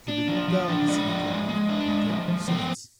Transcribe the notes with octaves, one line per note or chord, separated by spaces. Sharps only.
D4
F3
F3
D4
G#3 D5
F3
G#3
G#3
D4
G#3
F3
F3
B3 C5